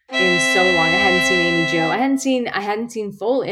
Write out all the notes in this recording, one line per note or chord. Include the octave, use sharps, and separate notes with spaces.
C4 E5